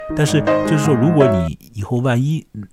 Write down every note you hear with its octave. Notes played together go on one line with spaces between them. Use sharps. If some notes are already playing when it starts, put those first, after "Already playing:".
Already playing: D#5
D#3
G#1
D#3 C5 D#5
G#3
A1
G#2
F#3 C#5 E5